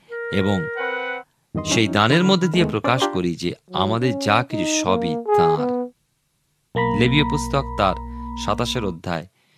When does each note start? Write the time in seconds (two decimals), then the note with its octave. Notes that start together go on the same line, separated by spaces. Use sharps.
0.11 A#4
0.77 C4 B4 F#5
1.55 E2 G2 D#3 D#5 C6
1.70 F#3 C#4 D#4 E4
2.10 D3 E3 B5 F6
2.54 D#2 D#3 G#3 A3 B3
2.84 C#4 C5 D5
3.00 D4 F4 G4 A#5 C6
3.70 F#3
4.00 C#4
4.52 D#4
4.85 A#3
5.27 G#4
5.58 B3
6.75 B1 A#3 A#5 B5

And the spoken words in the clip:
এবং সেই দানের মধ্যে দিয়ে প্রকাশ করি যে আমাদের যা কিছু সবই তাঁর। লেবীয় পুস্তক তার সাতাশের অধ্যায়,